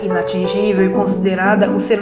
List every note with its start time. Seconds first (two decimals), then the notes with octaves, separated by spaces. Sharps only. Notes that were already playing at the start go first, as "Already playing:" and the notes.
Already playing: A4 C#5
0.10 A4 C#5
0.44 G4 B4
0.78 E4 G4
0.94 G3 B3
1.11 F#3 A3
1.45 G3 B3
1.56 A3 C#4
1.67 B3 D4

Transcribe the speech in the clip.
inatingível e considerada o ser